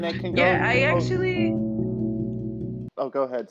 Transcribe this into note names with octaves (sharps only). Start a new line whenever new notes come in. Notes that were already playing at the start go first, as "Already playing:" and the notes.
Already playing: G3
B1
B1
B1
B1
B1
B1
A2
A2
B1
A2
B1
A2
B1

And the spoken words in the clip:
and it can go. Yeah, I oh, actually oh, go ahead.